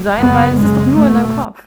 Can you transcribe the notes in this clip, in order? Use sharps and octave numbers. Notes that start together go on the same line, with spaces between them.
F#2 C#3 B3
F#2 C#3 G#3
E2 B2 A3